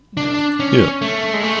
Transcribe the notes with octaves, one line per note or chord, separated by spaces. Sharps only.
D4
C#4
A3
G#3
A3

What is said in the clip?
Ja. Ja.